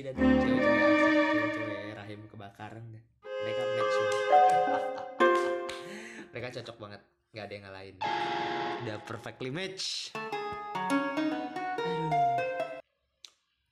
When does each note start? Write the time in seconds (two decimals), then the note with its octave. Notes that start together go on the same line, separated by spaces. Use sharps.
0.17 D2 C4
0.57 D#4 D5
3.28 G#4 C5
3.81 D6
4.30 D5 F#5 D#6
4.67 C#4 C#5
5.20 F4 G4 C5
8.02 E4 F4 G#4 D#5 G#5 A5
10.15 A3
10.32 G#4
10.75 F#3
10.90 C#4
11.17 D#4
11.31 B3
11.56 F#4
11.78 A#4
12.11 F5
12.38 C5
12.60 E5